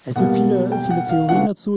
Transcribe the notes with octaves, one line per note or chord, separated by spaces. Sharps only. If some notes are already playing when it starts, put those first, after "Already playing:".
B2 G3 A#3 F#5
G5
F#5
F5
C#3 E3 A3 D4 F4 F#5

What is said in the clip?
Es gibt viele, viele Theorien dazu.